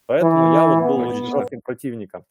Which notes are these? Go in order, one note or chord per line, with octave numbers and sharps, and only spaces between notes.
E3
B3